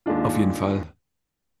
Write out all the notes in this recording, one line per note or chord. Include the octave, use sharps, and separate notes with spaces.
D#2 D#3 G#3 D4 F4